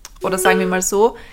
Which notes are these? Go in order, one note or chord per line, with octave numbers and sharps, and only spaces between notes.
F#4
A4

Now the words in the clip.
Oder sagen wir mal so,